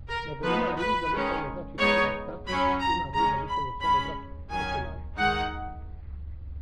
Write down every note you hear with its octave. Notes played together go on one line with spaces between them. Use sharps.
A#4
F3 B3 D#4 B4
B4
D#3 G#3 C#4
G#3 B3 D#4 C#5
F#3 C#4 B5
A#5
G#3 C#4 A#5
B5
G#3 C#4 B5
D#3 F#3 C#4 G#5
D#3 G#3 D#4 F#5